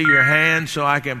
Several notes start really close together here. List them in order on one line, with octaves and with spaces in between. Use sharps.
F6 A#6 C7 G#6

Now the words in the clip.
your hand so I can